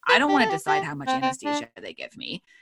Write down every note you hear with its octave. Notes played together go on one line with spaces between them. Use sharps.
B4
G4
A4
G4
G4
C4
C4
D4